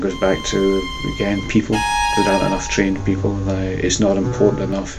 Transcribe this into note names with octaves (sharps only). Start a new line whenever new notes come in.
C6
G#5 A#5
G2
B2